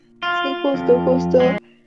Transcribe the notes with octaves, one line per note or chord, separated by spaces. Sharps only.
F4
F2
G#3